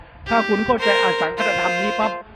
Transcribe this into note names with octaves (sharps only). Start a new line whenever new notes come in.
G4
A#4 C5
F4 C5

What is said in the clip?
ถ้าคุณเข้าใจอสังคตธรรมนี้ปั๊บ